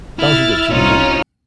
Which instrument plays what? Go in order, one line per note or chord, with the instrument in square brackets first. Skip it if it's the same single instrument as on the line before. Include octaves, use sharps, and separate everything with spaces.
[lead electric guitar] E4 [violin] F6 A6
[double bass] C2 [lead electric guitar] C#4 [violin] D#4 F4